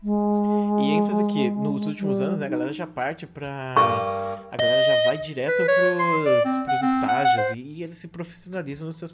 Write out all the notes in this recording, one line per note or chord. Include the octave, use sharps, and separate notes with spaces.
G#3
G3
D#4
G2 A#3 C#6
D#5
B4
C#5
C6
D5
C4
F#5
C4
F#5
F#5
C5